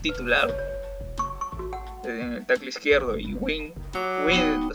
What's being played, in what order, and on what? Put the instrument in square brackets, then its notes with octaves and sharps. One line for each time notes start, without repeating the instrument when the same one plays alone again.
[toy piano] B4
C#5
C#5
C#6
C#6
F#4
F#5
[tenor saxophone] F#3 [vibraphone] D6
[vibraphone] B3 D#4 G5